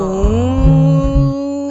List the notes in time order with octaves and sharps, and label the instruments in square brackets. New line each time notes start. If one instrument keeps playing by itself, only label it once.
[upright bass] F#2
C#3
D#3
B2
C#3